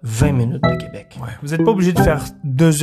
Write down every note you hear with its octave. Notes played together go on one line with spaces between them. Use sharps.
F#2
B1 E2 E5 B6
E3
G1 C#2 G2 C3 G5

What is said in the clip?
20 minutes de Québec. Ouais. Vous n'êtes pas obligé de faire deux